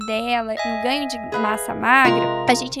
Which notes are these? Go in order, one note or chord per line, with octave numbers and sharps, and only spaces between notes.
E6
D#5 E5 G#5
G#4 B4 F5
C3 G#3 F4 A#4 D#5 A#5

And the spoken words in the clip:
dela, no ganho de massa magra, a gente